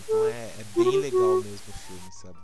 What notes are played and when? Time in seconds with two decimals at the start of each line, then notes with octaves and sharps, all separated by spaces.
0.09 A4
0.76 F4
0.84 F#4
0.92 G4
1.12 F#4